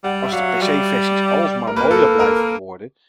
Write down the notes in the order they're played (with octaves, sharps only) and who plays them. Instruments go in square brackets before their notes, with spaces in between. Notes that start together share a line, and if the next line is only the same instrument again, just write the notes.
[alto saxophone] G3 [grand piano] F#5
[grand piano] E5
[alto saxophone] F#3 [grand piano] F5
[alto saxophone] G3
[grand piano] A#4
[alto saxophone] A#3 [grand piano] B4
[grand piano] A4
A#4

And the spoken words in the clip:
als de PC-versies alsmaar mooier blijven worden.